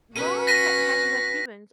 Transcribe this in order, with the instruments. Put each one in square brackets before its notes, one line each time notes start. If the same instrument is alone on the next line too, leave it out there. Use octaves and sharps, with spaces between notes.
[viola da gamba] C#4 F#4 B4 [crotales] D#7
[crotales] A#6 B6 D#7